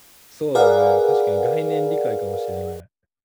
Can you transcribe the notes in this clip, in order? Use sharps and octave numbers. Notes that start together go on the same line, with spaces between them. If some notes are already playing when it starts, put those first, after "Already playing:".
G#4 A#4 B4 D5 F5 F#5